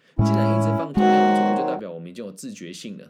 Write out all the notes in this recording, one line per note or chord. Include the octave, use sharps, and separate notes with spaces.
A2 G#3 C#4 E4
D#3 F#3 G#3 C4 F#4